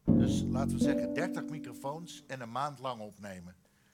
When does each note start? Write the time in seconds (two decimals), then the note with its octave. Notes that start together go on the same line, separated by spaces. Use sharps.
0.08 A#1 D#2 G#2 C#3
0.28 F#1
0.81 B3 D4